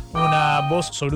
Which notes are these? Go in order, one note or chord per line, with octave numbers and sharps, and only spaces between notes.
D#5 G5 D6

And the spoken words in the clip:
una voz sobre